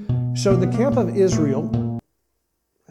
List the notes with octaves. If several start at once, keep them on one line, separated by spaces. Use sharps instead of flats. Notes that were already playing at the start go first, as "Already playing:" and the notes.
Already playing: G#3
B2
B2 A#3
B3
A#3
A#2
A#2 A3
A#2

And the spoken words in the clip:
So the camp of Israel